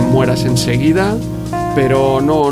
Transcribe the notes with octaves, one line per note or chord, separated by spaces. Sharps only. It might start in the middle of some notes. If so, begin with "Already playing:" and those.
Already playing: C2 A#2 F3 D#4
F4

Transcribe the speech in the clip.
mueras enseguida, pero no,